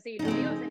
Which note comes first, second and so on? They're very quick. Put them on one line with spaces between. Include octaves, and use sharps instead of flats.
D#4 C#3 A3 C4 G#3